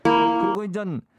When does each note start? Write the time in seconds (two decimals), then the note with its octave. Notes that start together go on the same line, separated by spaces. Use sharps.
0.05 A#3 E4